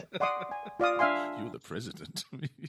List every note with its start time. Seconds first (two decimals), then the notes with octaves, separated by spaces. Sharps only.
0.20 D5 F#5 C6 D6 D#6
0.51 G#5
0.80 F4 D5 F5 D#6
0.99 D4 E5 F5 G#5 C6